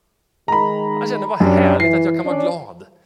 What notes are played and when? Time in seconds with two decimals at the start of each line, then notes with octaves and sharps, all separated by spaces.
0.48 D#3 G#3 A#5 B5
1.40 F#2 G3 C#4 D4
1.80 E3 C7
2.25 C#4 D4 D5